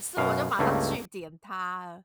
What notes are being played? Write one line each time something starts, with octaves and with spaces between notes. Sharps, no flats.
F#2 B2 F5
C#2 G2 A3 A#3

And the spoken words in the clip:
是，我就马上据点他。